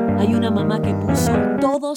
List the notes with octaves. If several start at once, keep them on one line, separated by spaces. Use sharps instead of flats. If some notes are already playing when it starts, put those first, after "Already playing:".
Already playing: G3 A#3
G2
G3
D#3
G2
E2 C#4
B3
A#3
G3 G#3 B3
C#4